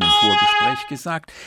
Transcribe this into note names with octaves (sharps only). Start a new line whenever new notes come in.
G#4